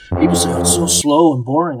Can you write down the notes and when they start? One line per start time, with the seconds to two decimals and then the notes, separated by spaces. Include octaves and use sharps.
0.11 F2